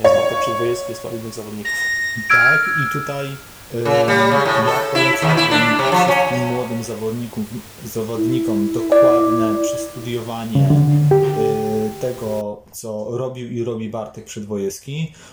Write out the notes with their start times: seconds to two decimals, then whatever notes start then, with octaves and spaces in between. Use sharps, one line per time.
0.04 C#5
1.65 A#6
2.30 E6 F6 G#6 D7
3.85 C#3
4.08 G3
4.32 C#3
4.46 A2
4.67 A4
4.95 E4
5.22 D#2
5.37 E4
5.51 D4
5.79 C3
5.92 F3
6.08 C#4
8.17 E4
8.92 D5
10.55 C#3
10.70 D3
11.11 G4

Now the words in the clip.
Jest Bartek Przedwojewski, jest paru innych zawodników. Tak, i tutaj ja polecałbym wszystkim młodym zawodnikom, zawodnikom dokładne przestudiowanie y, tego, co robił i robi Bartek Przedwojewski,